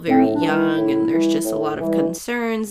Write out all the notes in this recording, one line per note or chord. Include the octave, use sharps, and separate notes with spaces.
A2 C4
D4
E3 G3
E4
A2
E3 G3
A2
E3 G3